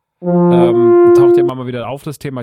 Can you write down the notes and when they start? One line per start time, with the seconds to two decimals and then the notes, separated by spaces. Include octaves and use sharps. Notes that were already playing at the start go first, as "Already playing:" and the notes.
0.24 F3
0.63 F4